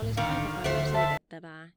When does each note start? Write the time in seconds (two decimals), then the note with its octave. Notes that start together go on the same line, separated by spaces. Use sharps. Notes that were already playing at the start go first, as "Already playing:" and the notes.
0.02 C2 A2
0.17 D3 D#3 D4 F5
0.64 D2 D3 A3 F#4 C5
0.95 E5 A5